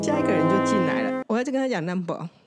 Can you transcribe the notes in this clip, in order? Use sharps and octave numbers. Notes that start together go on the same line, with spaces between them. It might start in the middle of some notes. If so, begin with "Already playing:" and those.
Already playing: G#2 E3 G#3
C4